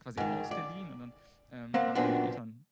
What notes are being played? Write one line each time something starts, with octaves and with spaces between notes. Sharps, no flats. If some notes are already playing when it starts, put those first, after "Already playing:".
G#2 D#3
D5
A#3 C4 F5 F#5
F#2 A#2 B3 C4 D4